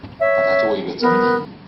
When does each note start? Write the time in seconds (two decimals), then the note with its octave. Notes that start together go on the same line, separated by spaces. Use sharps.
0.21 C#5 E5
1.01 B3 A#4